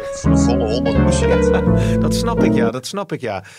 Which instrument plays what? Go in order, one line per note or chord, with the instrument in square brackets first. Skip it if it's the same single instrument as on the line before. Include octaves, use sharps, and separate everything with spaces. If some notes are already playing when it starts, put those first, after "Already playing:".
Already playing: [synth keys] C#5
D#2 C#3 E3 G#3 C#4
C#5
D2 C#3 F#3 A3 D4 C5
A#4
B4
A1 A2 F3 A3
A#2 F#3 A3 C4 D#4 A#4